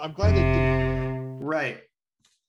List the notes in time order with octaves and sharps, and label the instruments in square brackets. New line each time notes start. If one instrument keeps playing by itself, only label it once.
[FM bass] F1 [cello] C3